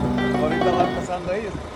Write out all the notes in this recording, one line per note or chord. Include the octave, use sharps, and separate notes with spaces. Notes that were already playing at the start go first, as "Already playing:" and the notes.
Already playing: C#2 B2 G3
G4
F#4
G4
F#4
F#4
F4
F#4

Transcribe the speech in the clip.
Ahorita van pasando ellos.